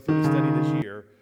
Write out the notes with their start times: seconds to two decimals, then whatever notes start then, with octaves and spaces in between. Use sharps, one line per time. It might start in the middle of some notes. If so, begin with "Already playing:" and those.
0.08 D#3
0.24 C#3